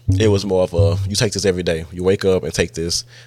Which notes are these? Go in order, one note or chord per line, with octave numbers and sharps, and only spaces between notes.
G2 C#4
G2